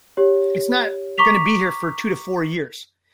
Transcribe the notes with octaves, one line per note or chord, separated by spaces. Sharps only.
G4 C#5
A#5 C#6 D6 B6 F7